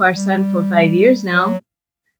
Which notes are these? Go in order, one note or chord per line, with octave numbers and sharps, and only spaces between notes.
G3
F#3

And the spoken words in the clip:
our son for five years now.